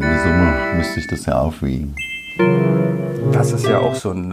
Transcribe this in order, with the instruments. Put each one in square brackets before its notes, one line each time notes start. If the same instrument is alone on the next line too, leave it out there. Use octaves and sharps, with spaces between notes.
[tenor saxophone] G3 [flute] E4 [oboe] B4 [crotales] A6 C#7
[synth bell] C7 E7 G7
[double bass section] C#3 E3 [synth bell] F#3 F4 A#4
[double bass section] A#2 C#3
[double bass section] C3 [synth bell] G4 E5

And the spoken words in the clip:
In der Summe müsste sich das ja aufwiegen. Das ist ja auch so ein.